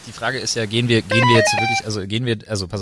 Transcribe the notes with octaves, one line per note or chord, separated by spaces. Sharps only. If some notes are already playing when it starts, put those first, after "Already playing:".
C5
B5
D#5
G#5
G5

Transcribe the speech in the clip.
Die Frage ist ja, gehen wir, gehen wir jetzt wirklich, also gehen wir, also pass